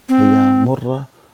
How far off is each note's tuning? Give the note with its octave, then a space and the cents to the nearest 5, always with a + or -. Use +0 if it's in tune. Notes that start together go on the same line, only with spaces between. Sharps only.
C4 -5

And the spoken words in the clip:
هي مرة